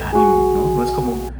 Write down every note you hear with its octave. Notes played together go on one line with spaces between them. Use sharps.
F#4 G#4